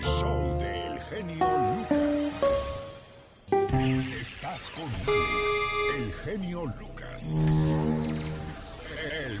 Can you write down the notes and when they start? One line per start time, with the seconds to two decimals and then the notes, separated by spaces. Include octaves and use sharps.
0.02 D2 B2 F3 A4 F5
1.41 F#4
1.91 D4
2.43 C#5
3.52 G4
3.73 C3
5.08 G#4 D6 C7
7.23 D#2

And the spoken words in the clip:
show del genio Lucas. Estás con Alex, el genio Lucas. El